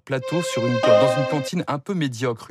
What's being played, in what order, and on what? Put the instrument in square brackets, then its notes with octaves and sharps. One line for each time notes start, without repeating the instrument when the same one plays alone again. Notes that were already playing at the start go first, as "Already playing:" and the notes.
[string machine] C5
[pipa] C4 D#5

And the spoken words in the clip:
plateau sur une, dans une cantine un peu médiocre.